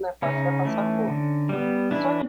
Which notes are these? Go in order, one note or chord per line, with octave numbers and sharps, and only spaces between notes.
C#3 C#4 D#4
E3 A3
D3
G3 B3
E3 D4 E4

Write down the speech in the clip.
não é fácil, vai passar fome. Só que